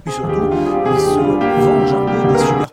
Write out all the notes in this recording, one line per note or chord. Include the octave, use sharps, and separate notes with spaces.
C4 G#4
D#2
G4
D3
F4
G3
G#4
C4 G4
G#4
D#2
G4
D3
F4
G3
A#3 G4
D2
C3
G3
A#3 G4
D2
A#4
C3 G#4